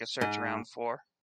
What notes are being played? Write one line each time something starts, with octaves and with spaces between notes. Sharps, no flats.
G#2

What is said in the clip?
a search around for?